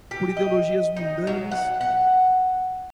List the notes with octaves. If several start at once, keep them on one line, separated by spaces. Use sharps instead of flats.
G4
D#5
D#4
F#3
F#5
F#5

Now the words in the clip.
por ideologias mundanas,